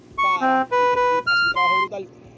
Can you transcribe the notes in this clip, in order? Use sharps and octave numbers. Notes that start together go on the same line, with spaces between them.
C#6
C4
B4
B4
F6
C6